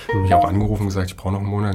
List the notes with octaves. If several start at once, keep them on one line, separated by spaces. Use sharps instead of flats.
A#4
D#4 F5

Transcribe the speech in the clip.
Mhm. Habe ich auch angerufen und gesagt, ich brauche noch einen Monat.